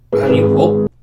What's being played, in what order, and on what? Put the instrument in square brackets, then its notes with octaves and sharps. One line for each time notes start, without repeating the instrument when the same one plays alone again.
[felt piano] G#2 G#4 B4
G#1 G#4 B4
G#1
G#3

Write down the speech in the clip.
a New Hope.